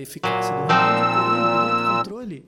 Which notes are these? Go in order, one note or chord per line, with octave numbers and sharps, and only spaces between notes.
A#2 F#3
A#2 F3 C4 D#4 E6